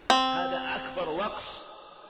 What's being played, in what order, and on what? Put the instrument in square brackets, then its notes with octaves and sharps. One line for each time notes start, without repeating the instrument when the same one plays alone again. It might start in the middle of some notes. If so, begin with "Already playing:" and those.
[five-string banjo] C4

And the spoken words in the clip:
هذا أكبر وقص